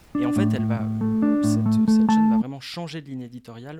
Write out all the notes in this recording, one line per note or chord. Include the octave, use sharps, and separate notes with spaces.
D4
A2
A2
A2
A3
D4
A2
A3
A3
A3 A5